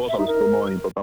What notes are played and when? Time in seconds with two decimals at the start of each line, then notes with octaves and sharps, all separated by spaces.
0.09 E5
0.18 D#4
0.27 A#4